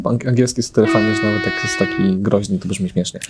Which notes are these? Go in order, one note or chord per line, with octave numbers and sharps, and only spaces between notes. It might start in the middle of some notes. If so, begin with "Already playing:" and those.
E4 F#4 D#6